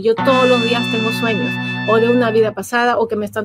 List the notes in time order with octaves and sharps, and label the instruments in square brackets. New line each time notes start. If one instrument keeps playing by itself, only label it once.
[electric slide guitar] B2 F#3 [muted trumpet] A5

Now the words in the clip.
Yo todos los días tengo sueños o de una vida pasada o que me están